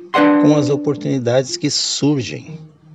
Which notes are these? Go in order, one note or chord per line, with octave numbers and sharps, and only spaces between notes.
D4 B4 D5 F#5 C6